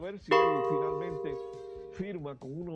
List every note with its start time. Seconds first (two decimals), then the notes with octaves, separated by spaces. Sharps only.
0.31 G4 G#4 A#4 F5 B5 C#6